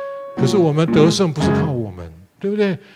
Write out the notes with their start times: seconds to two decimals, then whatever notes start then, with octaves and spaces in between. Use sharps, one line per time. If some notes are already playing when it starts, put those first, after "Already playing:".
Already playing: C#5
0.37 A#2 F#3
0.88 A#2 G#3
1.40 F#2 C#3 G#3